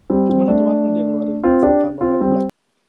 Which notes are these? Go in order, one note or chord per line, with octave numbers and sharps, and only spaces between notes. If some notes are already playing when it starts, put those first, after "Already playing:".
G3 C4
G3 C4
A3 D4
C4 F4
D4 G4
C4 F4
G3 C4